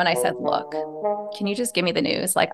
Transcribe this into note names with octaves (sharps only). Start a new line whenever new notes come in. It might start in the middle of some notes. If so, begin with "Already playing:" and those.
B2
D3
D#3
G#3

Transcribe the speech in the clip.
and I said, look, can you just give me the news? Like